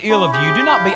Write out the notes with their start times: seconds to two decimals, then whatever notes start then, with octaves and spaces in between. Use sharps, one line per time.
0.09 C#4 E4
0.33 G4 G#4
0.68 D4 E4 F5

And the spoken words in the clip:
ill of you, do not be